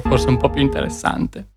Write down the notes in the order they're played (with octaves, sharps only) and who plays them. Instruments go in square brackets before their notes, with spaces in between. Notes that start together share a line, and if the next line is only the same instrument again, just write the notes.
[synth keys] G#1 D#2 A#3 G#4 A5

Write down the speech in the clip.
forse un po' più interessante.